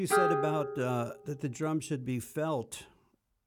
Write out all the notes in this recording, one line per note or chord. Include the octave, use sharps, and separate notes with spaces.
G4 G#4 G5 D#6 F6 G6